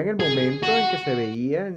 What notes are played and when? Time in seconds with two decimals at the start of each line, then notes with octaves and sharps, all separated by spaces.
0.20 G#4
0.63 F#4